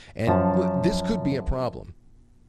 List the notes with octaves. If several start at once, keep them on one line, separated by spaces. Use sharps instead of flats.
F#2 F3 A5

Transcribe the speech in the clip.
And this could be a problem.